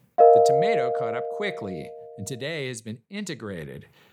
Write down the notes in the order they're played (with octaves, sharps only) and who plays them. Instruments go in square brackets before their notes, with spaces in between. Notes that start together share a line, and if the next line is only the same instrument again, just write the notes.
[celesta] A#4 D#5 F5